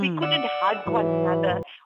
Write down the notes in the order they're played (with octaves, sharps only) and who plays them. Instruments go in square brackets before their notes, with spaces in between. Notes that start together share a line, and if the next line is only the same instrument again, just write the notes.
[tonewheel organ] D5 F#5 E6
[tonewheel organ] G#2 F#3 [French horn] E3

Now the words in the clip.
We couldn't hug one another.